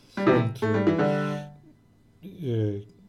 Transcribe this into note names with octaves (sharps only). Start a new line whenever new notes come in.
G3
C3 E3
A3
G3
E3
D3 G3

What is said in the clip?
фонд э, э,